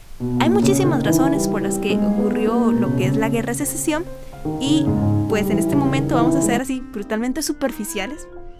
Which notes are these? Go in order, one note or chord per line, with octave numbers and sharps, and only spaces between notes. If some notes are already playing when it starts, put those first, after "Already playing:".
B2
A#2
C#3
D#3
E3
G3
G3
G#3
B3
A#3
B2
C#3
B2
C#3
D#3
C#3
G#2
G3
G3
E3
C#3
D#3
E3
G#3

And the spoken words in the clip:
Hay muchísimas razones por las que ocurrió lo que es la guerra de secesión y pues en este momento vamos a ser así brutalmente superficiales.